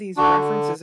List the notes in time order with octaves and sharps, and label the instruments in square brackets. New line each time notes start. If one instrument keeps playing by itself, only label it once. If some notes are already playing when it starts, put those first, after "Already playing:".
[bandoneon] D3 D4 F#4